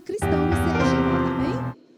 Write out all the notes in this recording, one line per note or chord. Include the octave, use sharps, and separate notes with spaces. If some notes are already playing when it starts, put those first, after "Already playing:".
E2 G4
E2
A#4
C3 C5
F3
E1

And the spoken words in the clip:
cristão e ser agiota, amém?